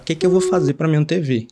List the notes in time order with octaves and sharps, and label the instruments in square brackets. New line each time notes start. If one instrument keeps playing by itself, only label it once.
[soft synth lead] F#4